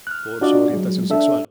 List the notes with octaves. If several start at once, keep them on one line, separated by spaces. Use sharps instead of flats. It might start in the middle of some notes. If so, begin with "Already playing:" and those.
F6 F#6
D4 F4 F#4 D5 D#5
F#3 G#3
D4 A4 E5